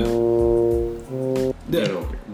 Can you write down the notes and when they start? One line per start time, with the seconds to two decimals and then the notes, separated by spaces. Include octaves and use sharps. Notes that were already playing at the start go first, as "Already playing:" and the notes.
Already playing: A#2
1.10 C3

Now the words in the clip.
やでるわけ。